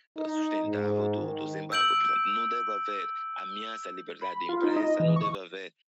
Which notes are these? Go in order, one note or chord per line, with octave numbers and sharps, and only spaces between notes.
D#4
G#2
D#3
E6 G6 D7 F#7
B5
F4
D#4
D#5
E3
C#6